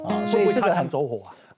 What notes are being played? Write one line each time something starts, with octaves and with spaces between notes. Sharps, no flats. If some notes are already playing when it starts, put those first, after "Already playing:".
Already playing: D#4
G#3 F4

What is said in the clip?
啊，所以这个很走火啊，